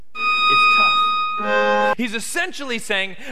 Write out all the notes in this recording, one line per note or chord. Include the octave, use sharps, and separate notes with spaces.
D#6
G#3 C5